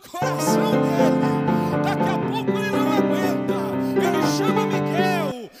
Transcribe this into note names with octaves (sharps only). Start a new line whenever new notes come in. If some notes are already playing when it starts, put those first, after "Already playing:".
D3 C5
D#4
F3 A3
D4
D3 C4
F3 A3 C4
D3
F3 A3
D3 D4
F3 A3
C3
G3
C3 D4
D#4
G3 D4
D4
C3 D4
G3
C3
G3 G4
F4
D#4
D3 D4
G4
G3
A4
D3
G3